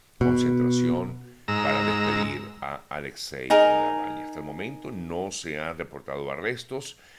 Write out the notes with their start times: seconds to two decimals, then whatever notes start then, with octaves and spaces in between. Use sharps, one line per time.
0.21 B2
1.48 G#2 A#5 E6
3.50 D#4 G#4 A#4